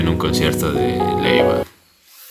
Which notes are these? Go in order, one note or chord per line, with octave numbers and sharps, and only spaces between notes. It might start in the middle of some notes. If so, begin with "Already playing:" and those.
Already playing: G#2 D#3 F#3 B3
G#2 D#3 F#3 B3
F#2 F#3 B3 F#4
G#4
F#2 F#3 B3 B4
C#5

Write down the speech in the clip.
en un concierto de Leiva.